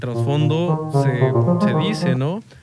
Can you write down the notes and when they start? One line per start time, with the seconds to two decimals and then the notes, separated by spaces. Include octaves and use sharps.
0.14 A#2
0.40 A#2
0.68 D#3
0.94 C#3
1.21 C3
1.34 A#2
1.47 F3
1.61 G#3
1.74 D#3
2.01 F3